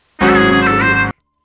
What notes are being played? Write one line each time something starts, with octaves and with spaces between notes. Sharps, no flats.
G#1 G#2 F#3 C#4 D#4 F#4
A4
G#4
G#4
C5
A4
C5
C5